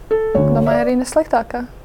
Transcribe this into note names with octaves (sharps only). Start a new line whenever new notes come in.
A4
D2 D3 C#5
E5
D5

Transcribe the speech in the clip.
Domāju, arī nesliktākā.